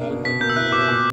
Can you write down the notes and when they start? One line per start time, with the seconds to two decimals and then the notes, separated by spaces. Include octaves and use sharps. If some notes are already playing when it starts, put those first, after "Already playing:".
Already playing: A#3 D4
0.10 B2
0.25 B2 B6
0.40 A#3 G6
0.49 E6
0.56 E4 F#6
0.72 B2 D6
0.88 A#2